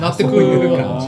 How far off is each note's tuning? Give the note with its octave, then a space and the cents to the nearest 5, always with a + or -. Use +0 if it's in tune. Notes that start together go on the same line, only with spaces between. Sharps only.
C4 -35